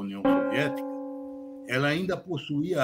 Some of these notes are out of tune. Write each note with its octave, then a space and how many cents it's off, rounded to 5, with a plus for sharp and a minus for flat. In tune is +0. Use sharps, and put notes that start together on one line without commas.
C#4 +10 C5 -15 G5 +30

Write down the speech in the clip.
União Soviética, ela ainda possuía